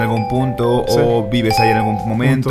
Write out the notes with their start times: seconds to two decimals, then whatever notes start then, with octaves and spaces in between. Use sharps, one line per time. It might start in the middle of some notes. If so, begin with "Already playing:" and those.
Already playing: B4 G#5
0.17 G5
0.40 D5
0.63 C5
0.87 C5
1.10 E5
1.34 C5
1.51 G5
1.57 B4 G#5
1.81 F#5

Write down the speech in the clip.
algún punto, o vives ahí en algún momento,